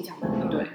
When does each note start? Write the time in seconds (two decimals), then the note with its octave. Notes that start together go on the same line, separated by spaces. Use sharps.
0.22 C#2 C3 E3 A3 C4